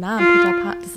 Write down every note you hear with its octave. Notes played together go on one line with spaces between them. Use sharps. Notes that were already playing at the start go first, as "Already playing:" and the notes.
F4